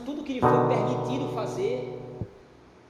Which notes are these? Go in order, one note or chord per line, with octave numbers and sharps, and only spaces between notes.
B2 D3 D#3 D#4